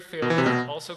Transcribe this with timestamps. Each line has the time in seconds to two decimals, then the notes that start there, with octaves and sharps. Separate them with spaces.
0.22 B2
0.30 E3
0.38 C3
0.46 B2